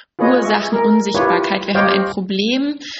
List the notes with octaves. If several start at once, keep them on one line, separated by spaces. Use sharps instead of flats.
F4 G#4 B4 C#5 D#5
G#4 E5 C#6
A#4
E4 F4 G4 B4 C#5
G4 C5 C#5 D#5 F5 G5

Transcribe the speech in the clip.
Ursachenunsichtbarkeit. Wir haben ein Problem